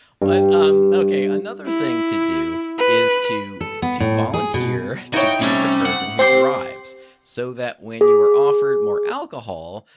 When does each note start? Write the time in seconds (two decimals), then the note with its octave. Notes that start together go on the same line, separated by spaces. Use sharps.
0.22 G2
1.67 E4
2.79 B4
3.61 A4
3.82 B3
4.00 A2
4.34 G#4
4.54 B2
5.14 D#4 E4 F#4 C#5 G5 G#5
5.41 C3 G3 A3 C#4
5.85 F#5
6.19 C4 G4 C5 G5 C6
8.01 G#4